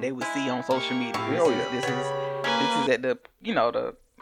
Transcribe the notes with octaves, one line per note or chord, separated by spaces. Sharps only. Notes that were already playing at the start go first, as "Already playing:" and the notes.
G#3 E4
A#3 G4 A#5 C#6
A2 E4 F5 C#6
C#4 B5
C#3 B3 C#5
A#3 C#4 B4 G#5